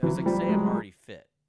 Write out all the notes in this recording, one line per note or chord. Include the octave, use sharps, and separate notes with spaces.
E3 F#3
F3 G3
F#3 G#3